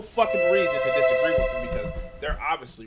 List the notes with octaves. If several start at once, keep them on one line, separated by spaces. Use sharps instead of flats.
C5 E5